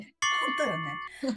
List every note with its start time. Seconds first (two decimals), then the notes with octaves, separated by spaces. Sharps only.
0.22 C#6 D6 A6 C7 C#7 F#7